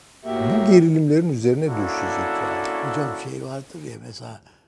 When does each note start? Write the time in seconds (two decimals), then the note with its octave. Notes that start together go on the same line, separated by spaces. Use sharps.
0.25 A2 A#3 F#4 G4 E5
1.65 A#3 C#4 D4 E4 F#4 A4